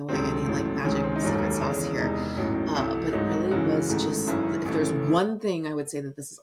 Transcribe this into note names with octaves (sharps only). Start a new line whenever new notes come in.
C#2 C3 D#3 F#3 A3 C4
A1 A2 F#3 A3
C#2 C3 D#3 G#3 C#4
C4
D#4
E1 D#2 D#3 F#3 A3 C#4
E2 C#3 E3 G#3
E1 E2 C3 D#4
A1 A2 F#3
C2 C3 F#3 A3 E4
G#1 G#2 F#3 A3 D#4
F#4
F#2 C#3 E3 F#4
A1 G#2 D#3 A3
F#1 F#2 D#3 E4
A1 A2 E3 A3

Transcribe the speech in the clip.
away any like magic secret sauce here. Uh, but it really was just if there's one thing I would say that this